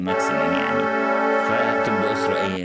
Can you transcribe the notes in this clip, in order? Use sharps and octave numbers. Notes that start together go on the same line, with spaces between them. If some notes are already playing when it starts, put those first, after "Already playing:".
G3 A3 C#4 A4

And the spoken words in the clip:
maximum يعني. فطب أسرة إيه